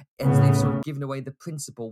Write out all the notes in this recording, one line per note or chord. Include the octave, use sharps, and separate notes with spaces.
A2 C#3 B3